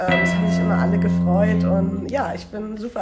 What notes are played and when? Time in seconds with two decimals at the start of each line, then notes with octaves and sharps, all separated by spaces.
0.08 F2 E5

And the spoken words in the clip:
Ähm, es haben sich immer alle gefreut und ja, ich bin super.